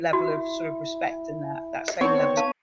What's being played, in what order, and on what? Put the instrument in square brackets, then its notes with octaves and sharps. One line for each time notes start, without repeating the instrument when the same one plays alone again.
[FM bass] E4 [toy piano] F#4
[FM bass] B3 [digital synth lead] C4 [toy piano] D#4 D5 [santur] C#5 C#6
[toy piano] F5 A5